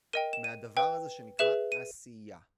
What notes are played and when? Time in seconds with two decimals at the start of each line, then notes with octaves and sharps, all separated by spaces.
0.13 A#4 D#5 G5 D#7
0.33 E7
0.44 D#7
0.77 B4 G5
1.39 G#4 B4 E5 E7
1.72 D#7